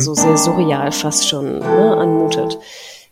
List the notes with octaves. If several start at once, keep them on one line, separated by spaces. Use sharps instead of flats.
G3 G#3 A#3 C4 D4
E3 G#3 E4 F#4 G4 A4